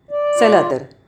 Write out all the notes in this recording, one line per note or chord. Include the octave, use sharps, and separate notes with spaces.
D5
F4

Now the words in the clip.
चला तर